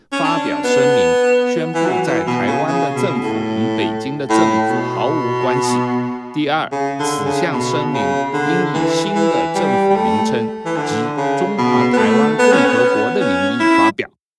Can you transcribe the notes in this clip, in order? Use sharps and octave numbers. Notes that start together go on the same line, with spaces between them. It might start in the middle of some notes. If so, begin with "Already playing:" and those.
C#4
D4
B3
E3
F#3
E3
B2
C#3
C#3
B2
A2
A2
B2
C#3
D3
C#3
B2
C#3
D3
E3
E3
G3
G3
A3
E3
D3
C#3
B2
B3
A3
B3
C#4
B3
C#4
E4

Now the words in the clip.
发表声明宣布在台湾的政府与北京的政府毫无关系；第二，此项声明应以新的政府名称。及中华台湾共和国的名义发表。